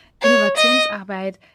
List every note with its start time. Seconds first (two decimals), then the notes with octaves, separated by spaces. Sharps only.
0.22 C#5
0.57 D#5